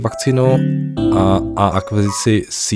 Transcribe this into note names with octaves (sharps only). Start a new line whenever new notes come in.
E5 G5
D3 F#3 C4
A#1 A2 C4 D4 E4 G5
C#5
A#5 B5 C#6 D#6